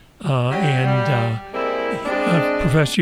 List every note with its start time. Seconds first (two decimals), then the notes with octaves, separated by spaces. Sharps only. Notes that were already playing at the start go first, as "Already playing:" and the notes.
0.51 F#3 G3 C#4 G4
0.84 G3
1.53 G3 G#3 A#3 C4 E4
2.06 G#3 C4 D4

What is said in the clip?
uh, and uh, Professor,